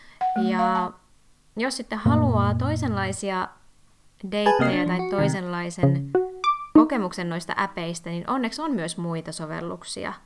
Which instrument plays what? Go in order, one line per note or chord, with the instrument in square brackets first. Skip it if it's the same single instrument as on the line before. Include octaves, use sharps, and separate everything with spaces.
[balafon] F#5
A3
F5
A5
[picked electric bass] F#2 A#2 A3 A#3
[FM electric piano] G#4 B4 G#5 A5
C3 A#3 D#5 C7
D4
F3
F#4
C3 D#3
[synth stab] C#3
F#4
D6
D#4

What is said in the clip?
Ja jos sitten haluaa toisenlaisia deittejä tai toisenlaisen kokemuksen noista äpeistä, niin onneksi on myös muita sovelluksia.